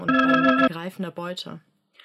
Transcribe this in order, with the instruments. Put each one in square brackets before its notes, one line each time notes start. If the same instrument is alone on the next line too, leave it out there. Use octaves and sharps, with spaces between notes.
[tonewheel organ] C4 E5 E6 G#6